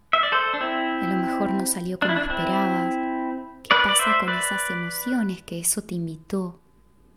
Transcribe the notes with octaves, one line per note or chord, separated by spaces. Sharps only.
E5
D5
A4 C5
D4
C4 E4
D4
E4
D4
C4 E4
B4 D5
D5
C5 E5
B4 D5